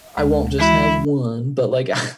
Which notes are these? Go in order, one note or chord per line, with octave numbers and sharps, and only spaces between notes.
D2 G#3
E3 G#3 E4 F#4